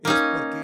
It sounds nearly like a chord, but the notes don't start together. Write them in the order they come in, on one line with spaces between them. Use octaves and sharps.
A#3 D#4 C#4